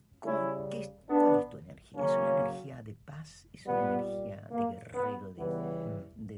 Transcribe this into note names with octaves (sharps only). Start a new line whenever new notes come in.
C#3 G3 C#4 E4
B3 D4
C#3 F#3 A#3 C#4
A#2 G3 B3
A#3
B3
C#3 E3 G3 B3